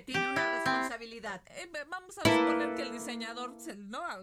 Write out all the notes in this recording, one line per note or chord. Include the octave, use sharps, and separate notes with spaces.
G4
E4
C4
A#3 E4 A4 B4